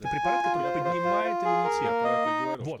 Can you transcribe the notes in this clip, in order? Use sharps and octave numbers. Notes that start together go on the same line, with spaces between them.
G#5
F4
F4
C5
C5
F4
F4
G#4
A#4
A#3
D#5
D#4